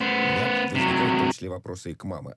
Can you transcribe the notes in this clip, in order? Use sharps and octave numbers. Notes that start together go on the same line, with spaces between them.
B3 C5
C3 F#3